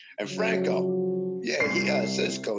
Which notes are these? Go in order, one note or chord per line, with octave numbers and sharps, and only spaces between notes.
C#3 F3 F#3
C2 C7